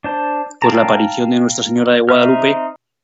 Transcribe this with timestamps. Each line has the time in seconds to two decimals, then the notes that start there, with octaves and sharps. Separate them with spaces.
0.04 D4 C5 A5
0.62 F5 G5 A5 A#5
2.09 C4 D#4 E5 F6